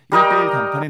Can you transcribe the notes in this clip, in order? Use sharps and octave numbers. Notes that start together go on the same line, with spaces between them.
G3 A#4 D#5 G5